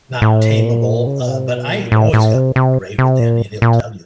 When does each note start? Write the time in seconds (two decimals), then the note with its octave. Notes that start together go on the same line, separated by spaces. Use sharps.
0.22 A2
0.65 A#2
1.07 C#3
1.20 B2
1.28 C3
1.49 B2
1.71 A#2
1.92 A2
2.13 A2
2.34 C3
2.56 C3
2.98 C3
3.20 A#2
3.62 A#2